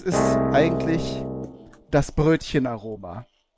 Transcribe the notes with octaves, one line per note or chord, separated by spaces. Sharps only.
C2 G#3 A3